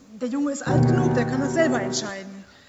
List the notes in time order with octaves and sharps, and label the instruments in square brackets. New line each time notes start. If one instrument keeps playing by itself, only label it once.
[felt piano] D#2 B2